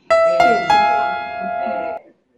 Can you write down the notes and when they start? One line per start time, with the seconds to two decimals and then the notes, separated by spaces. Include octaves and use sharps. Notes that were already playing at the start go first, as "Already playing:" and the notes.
0.10 E5
0.40 F5
0.70 G#5